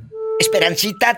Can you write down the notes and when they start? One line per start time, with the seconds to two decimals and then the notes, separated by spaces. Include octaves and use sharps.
0.11 A4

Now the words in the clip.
Esperancita,